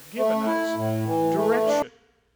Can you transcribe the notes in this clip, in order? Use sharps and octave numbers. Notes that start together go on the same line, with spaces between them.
A3
E4
A2
E3
A3
D4